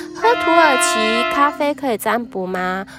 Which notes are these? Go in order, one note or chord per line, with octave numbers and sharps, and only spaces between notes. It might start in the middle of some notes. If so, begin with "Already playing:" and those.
F4 E5